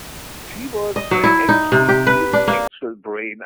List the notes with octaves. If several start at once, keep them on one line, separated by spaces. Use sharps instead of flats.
D#5
F#3
E4
D#4
C3
G4
B4
D4
A#3